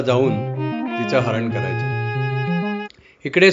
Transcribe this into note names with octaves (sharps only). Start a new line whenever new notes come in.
A#2
D#3 C4
A#2
C3
C3 D#4
A#3
C4
A#3 F4
A#3
G#3
C3
A#3
A#2 G#4
C3
A#2
C3
A#2
C3
C3
F3
G#3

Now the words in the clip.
जाऊन तिचं हरण करायचं. इकडे